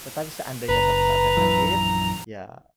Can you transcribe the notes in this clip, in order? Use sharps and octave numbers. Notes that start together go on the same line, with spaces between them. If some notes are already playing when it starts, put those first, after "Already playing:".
F#1 B4 A#5
A#1 F#2 E3